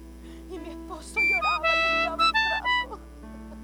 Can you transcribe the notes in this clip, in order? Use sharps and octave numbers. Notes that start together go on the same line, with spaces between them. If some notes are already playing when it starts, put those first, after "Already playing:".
D7
D#6
E5
E6
A5
B5